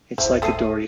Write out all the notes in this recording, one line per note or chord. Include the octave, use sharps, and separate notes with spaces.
G1 D2 A2 E3 C5
A3 A4 D#6 C7 D#7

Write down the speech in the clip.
It's like a door. You